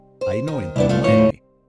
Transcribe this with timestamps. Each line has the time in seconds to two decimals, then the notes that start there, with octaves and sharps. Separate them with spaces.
0.21 C5
0.48 D#3
0.76 C2 B3 D4 E4
0.89 A3 F4
1.04 D2 A2 F3 C#5 F5